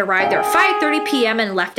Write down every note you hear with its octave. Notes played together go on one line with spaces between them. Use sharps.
G#4 G5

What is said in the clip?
arrived there at 5:30 p.m. and left